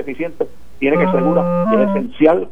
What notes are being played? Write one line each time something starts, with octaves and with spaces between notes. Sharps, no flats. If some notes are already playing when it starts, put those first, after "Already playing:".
F3
F#3
F3
A3
G#3
G3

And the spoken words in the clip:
eficiente, tiene que ser segura y es esencial